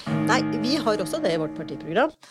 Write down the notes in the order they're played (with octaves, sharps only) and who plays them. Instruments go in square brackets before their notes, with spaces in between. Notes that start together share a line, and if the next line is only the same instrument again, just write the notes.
[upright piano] A1 D#3